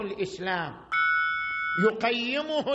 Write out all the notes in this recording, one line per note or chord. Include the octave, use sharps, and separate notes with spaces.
E6 F#6 C#7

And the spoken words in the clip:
الإسلام يقيمه